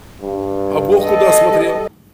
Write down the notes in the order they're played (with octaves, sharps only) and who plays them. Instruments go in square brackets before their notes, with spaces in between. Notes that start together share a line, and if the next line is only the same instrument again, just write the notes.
[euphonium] G2
[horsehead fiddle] A4 D#5
[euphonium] G3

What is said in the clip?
а Бог куда смотрел?